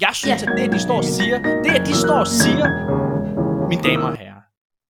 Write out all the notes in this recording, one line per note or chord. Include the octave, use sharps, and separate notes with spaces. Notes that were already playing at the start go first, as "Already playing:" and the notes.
G#1 A#6
G#2 F#3 A#3 G#6
B1 G#6
B2 A#3
C#2 A#6
B2 A#3 D#4 A#6
F#1 G#6
F#2 E3 A#3 E6
F#6
F#1 E6
E2 C#3 G#3 D#4 G#6
E1 G#6
D#2 C#3
E1
D#2 C#3 E3
D#2
D#3 A#3 E4 D#6
E6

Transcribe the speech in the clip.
Jeg synes, Ja. at det, de står og siger, det, at de står og Mm. siger, mine damer og herrer,